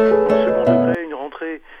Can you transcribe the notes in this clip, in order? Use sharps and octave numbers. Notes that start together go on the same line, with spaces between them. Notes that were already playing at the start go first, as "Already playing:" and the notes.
Already playing: A3 A4 C#5
G#4 B4
A3 A4 C#5
B4 D#5
B2 C#5 E5